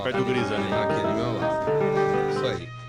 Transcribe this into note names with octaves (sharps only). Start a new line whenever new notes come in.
G3
C#4
G3
D#4
D#3
E4
D#4
D3
G3
G4
B3
C4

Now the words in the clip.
Perto do Gris ali. Tá aqui do meu lado. Isso aí.